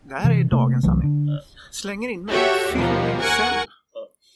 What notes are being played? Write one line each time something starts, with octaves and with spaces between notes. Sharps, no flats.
C3 E3
C3 A3 A#3
C2 E3 F#3 A3
D3
F#4 G4 A4 C#5 E5
D#2 B2 F3 G3 A#3
A#4 F#5 G#5 C#6